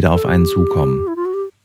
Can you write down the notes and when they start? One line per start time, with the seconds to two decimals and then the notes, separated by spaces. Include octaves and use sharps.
0.12 A4
0.26 G4
1.07 E4
1.16 F4
1.25 F#4
1.34 G4